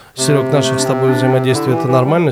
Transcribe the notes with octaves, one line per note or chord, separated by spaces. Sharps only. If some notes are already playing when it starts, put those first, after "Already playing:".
C3 A3
A3
D4
C4
D4
C4
C3
D3 E4
E3
G4
E3
G3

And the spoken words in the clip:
Серег, наших с тобой взаимодействие это нормально?